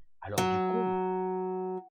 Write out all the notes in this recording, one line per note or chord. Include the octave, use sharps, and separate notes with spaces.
F#3